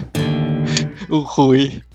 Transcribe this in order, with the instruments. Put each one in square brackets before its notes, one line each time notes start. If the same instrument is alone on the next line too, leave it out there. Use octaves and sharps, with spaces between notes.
[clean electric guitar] D#2 [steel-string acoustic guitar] A2 D3